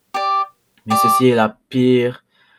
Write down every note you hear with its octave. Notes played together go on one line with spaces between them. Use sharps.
G4 D5
G4 D5